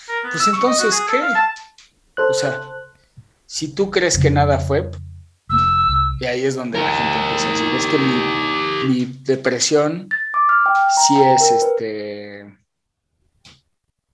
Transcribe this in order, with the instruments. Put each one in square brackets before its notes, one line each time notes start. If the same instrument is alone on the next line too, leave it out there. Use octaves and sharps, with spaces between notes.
[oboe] A#4
B3
E6
C#6
D#5
F#4
G#4
A4
F5
A5
[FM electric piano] A4 C5 F#6
[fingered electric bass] F2 C#3 C#4
[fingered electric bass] F1 A#3 [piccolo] E6
[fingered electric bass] C2
[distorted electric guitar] G4 A#4
[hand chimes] A6
D6
F6
G5
A#5
G5
A#4
B4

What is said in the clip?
Pues entonces, ¿qué? O sea, si tú crees que nada fue, y ahí es donde la gente empieza a decir, es que mi, mi depresión sí es este,